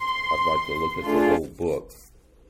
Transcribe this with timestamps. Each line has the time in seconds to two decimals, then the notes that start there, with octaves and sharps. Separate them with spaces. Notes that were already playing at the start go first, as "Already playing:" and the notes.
Already playing: C6
1.06 A3 D4 F4 G#4